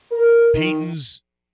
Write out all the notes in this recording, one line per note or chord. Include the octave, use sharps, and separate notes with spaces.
A#4
D#3